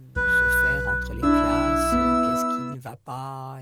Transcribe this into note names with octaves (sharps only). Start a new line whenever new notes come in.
B1 B4
D4 E4 E6
B3